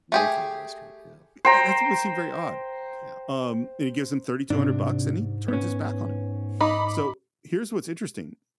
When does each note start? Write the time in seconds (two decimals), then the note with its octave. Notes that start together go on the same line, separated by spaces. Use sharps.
0.12 A3 G4 G#4
1.45 C5 G5 A#5
4.50 G#2 C3 D4
5.48 B3 C#4
6.61 D#4 B5 D6